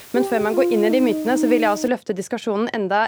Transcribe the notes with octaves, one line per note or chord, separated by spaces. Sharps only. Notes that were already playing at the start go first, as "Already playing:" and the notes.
G4
F4
D#4